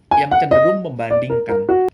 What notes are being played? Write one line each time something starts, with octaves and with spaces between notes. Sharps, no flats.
G#5
F#5
D#5
D5
A#4
A#4
F#4